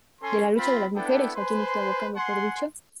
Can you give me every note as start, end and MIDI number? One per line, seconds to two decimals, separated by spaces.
0.22 0.46 61
0.22 0.46 69
0.22 0.46 80
0.22 0.46 84
0.57 0.85 60
0.57 0.85 65
0.57 0.85 83
0.95 1.31 59
0.95 1.31 62
0.95 1.31 64
0.95 1.31 69
0.95 1.31 79
1.35 2.08 71
1.35 2.08 72
1.35 2.08 80
1.35 2.08 84
2.16 2.63 78
2.16 2.63 80
2.16 2.63 84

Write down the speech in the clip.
de la lucha de las mujeres aquí en Ixtlahuaca, mejor dicho,